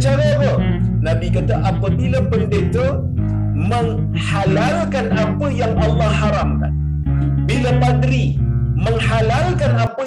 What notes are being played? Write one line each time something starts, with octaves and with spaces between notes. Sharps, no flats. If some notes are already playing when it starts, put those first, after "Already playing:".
Already playing: C#2 B2
A3
G#3
G3
A#1 A2 F#3
F3
F#3
A#1 A2
D3
D#3
F3
E3
F#1 E2 B2 E3
F#3
G3
F#3
F#1 E2 B2 F3
G#1 G#2
G#1 G#2 E3
D#3
E3
D#3
G1 G2 D3 D#3
G1 G2 D3 F#3
E3
D2 D3 F3
F3
G3
G#3
D2 D3 A3
C#2 C#3 C#4
D4
C#4
C#4
C#2 C#3 B3
C2 A#2
C2 A#2
A#2 A#3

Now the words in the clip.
cara apa? Nabi kata apabila pendeta menghalalkan apa yang Allah haramkan. Bila padri menghalalkan apa